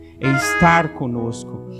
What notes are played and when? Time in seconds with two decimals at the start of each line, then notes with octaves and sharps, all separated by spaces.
0.24 F4
0.33 F5
0.42 G#4